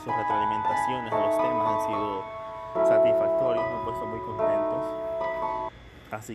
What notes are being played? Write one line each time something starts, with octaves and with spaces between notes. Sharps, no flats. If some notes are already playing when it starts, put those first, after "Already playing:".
Already playing: D#4 D#6
G#5 B5
F#5 A5
A5
G#5 B5
A3 D#4 A5 C#6
B5 D#6
A5 C#6
C#6 E6
F#3 A3 C#4 E4
E6
B5 D#6
A3 D#4
B5 D#6
A5 C#6